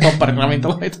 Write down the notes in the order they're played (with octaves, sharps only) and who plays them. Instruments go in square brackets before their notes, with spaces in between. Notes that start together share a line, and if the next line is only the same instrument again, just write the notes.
[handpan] B2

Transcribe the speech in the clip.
Poppariravintoloita.